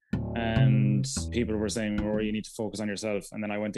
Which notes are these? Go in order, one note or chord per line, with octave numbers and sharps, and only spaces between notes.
D1
C3
E2
E4
G#1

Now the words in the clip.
and people were saying, "Rory, you need to focus on yourself," and then I went